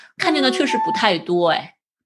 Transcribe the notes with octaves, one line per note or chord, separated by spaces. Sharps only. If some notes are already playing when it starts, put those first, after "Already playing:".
F#4
A5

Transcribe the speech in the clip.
看见的确实不太多，哎。